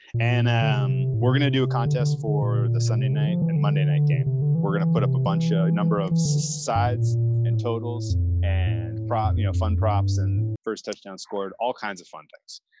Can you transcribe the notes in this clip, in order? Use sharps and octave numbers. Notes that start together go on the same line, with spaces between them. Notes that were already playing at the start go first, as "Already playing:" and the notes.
A#2
D3
C3
A2
A#2
C3
D3
D3
D3
A#2
C3
D3
F3
E3
D3
C3
C3
D3
E3
E3
C3
E3
F3
E3
E3
E3
D3
G2
A2
A#2
A2
F2
A2
F2
G2
F2
G2
A2